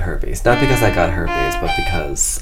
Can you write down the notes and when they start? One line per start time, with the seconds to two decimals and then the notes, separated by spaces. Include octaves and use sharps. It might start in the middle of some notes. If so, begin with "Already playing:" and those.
0.48 D4
1.27 F4
1.66 G5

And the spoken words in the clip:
herpes. Not because I got herpes, but because